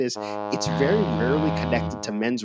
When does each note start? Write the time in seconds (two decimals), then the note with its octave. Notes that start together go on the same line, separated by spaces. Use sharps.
0.17 G#2
0.67 E2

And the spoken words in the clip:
is it's very rarely connected to men's